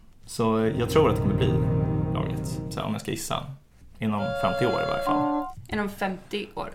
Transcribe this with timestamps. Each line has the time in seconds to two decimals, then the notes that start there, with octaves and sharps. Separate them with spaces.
0.62 A#1 F#2 C3 D#3
4.19 C#5 F5
5.06 D4 F#5 C6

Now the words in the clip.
Så jag tror att det kommer bli lagligt, så här, om jag ska gissa. Inom 50 år i varje fall. Inom 50 år.